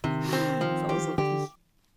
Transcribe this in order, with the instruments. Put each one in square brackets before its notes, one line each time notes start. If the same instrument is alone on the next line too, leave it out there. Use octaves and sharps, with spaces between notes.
[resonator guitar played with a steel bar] C3 [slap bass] D#3
[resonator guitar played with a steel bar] C4
F3
G4
[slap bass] D3 [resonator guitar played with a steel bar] G4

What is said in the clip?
Ist auch so richtig,